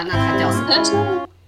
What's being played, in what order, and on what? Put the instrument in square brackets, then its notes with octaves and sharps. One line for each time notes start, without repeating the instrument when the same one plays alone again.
[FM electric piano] G#1 [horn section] C4 E4
[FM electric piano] G#2 G3
[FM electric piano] A#2 [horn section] C#4 F4
[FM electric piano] G#3 E4
G#2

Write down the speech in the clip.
啊，那他叫什么？